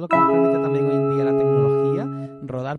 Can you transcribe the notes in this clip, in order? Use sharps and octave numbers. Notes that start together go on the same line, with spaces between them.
C#3 E4 E5 E6
G#4